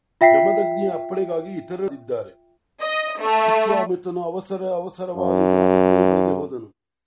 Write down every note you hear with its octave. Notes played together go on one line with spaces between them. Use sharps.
F4 E5 G5 B6 C7
D#5
A3
F#2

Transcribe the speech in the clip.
ಜಮದಗ್ನಿಯ ಅಪ್ಪಣೆಗಾಗಿ ಇತರರಿದ್ದಾರೆ. ವಿಶ್ವಾಮಿತ್ರನು ಅವಸರ, ಅವಸರವಾಗಿ ಜಮದಗ್ನಿಯ ಬಳಿಗೆ ಹೋದನು.